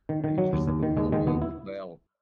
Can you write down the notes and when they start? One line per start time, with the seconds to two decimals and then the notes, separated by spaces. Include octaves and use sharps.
0.09 D#3
0.24 D#3
0.38 F#3
0.53 D#2
0.67 D#2
0.83 D#3
0.97 D#2 G#3
1.12 D#3 G#3
1.27 D#2 B3
1.42 E4